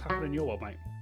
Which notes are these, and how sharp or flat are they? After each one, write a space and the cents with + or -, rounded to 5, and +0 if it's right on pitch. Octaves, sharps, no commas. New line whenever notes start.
F#3 +10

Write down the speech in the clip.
happened in your world, mate?